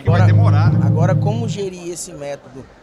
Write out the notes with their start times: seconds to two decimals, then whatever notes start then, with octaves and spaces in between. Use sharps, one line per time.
0.07 G#2 C3 D#3 F3
0.65 A2 D3 D#3 F3